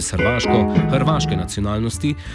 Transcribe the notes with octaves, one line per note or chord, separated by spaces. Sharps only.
B2 B4
G#3 D#4 F#4
D#3 F3 A3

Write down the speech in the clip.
s Hrvaško, hrvaške nacionalnosti,